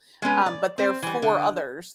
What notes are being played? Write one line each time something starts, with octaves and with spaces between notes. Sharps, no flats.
G#3 B3 C#4 B4
D5
C4 C5
E3 G3
D3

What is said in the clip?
Um, but they're for others.